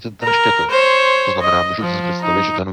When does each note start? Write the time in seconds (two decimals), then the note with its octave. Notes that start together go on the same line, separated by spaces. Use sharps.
0.24 A#4
0.71 C5 C#5
1.41 D#5
1.81 F3
2.21 D#4